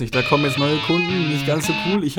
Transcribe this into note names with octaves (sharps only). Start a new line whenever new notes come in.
D5 D#5
E4 A4
G#4
C#3
G#3 A5